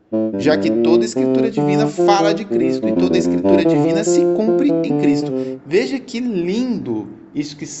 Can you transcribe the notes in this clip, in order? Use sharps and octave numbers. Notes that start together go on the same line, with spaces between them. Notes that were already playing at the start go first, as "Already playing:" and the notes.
A2
G2
F2
G2
A2
A#2
C3
D3
F3
E3
A#2
C3
A2
F2
E2
F2
G2
E3
D3
E3
F3
F3
E3
D3
D3
C3
C3